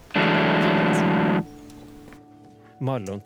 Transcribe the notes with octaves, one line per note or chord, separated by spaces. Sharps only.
D3 E3 F#3 G#3 A3 D4